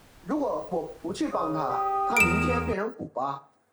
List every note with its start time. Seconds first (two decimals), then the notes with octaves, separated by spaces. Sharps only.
1.32 C#3 D#6
1.69 G4
2.17 E2 A#4 D7 E7